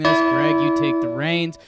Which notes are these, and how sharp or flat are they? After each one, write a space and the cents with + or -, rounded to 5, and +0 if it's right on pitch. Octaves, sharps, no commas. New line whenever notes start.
E4 +0 D5 -35